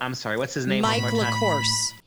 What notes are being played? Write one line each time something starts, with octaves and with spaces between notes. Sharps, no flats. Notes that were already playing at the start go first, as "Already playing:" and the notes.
A2 B5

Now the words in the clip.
I'm sorry. What's his name? Mike? LaCourse.